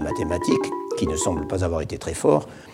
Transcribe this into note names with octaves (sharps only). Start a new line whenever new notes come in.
D4
F4
D4
F4
F4
G4
D4
F4
A#4
G4
F4
D4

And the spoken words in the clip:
mathématiques, qui ne semblent pas avoir été très forts,